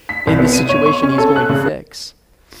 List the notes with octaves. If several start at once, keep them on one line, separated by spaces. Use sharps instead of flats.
B6
C2
B3
D#7
C#5
C#6
C#4
A4
F#6
C#3